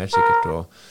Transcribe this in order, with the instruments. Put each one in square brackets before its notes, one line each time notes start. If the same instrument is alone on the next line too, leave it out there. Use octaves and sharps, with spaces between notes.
[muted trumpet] A#4